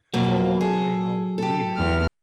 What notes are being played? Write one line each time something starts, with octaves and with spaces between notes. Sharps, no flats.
F2 B2 F#3 A#3
G#4 A4
G4 A4
E2 F6